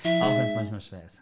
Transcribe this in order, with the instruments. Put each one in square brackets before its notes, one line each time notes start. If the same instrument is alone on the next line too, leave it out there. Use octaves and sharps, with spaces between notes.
[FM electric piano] F3 E4 [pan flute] E5
[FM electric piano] G#3 D#4 G#4